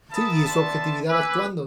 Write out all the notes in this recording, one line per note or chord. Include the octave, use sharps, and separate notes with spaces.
B3 A#4 E5 A5 B5 D#6
D5 C6
B4 G#5 D6 E6